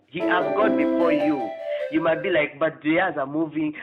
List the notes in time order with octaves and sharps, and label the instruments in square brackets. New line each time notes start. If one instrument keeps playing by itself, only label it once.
[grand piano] E4 A4 [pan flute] E5
[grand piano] D4 G4 [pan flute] G5
[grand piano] C4 E4 [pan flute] E5
[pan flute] E5
D5
G5
E5
D5
C5